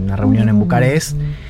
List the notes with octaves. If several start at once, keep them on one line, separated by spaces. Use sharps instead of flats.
C4
G#3
G#3
F3
D#3
D3
D3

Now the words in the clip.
una reunión en Bucarest